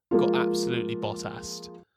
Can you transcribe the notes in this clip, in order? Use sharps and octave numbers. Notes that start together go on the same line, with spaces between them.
F3 G#3 A#3 F4